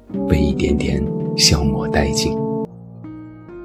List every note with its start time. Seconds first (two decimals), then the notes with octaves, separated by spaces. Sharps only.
0.14 G3 C#4
0.32 F#3
0.50 D3 B3
0.69 D3
0.87 F#3 A3
1.06 E3
1.20 D3
1.25 E3
1.43 E3
1.63 D3
1.80 E3
1.99 D3
2.17 C#3
2.37 C#3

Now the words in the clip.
被一点点消磨殆尽。